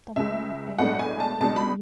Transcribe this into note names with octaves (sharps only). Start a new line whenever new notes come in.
C#2 C#3 G#3 E5
B1 A2 G#3 B3 D4 F#5
G#5
A5
C#2 B2 G#3 D4 A5
B5